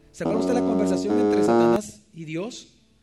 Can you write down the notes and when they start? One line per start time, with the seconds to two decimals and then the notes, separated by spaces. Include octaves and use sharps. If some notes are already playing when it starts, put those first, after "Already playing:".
0.25 E2
0.33 F#2
1.09 G#2
1.48 A#2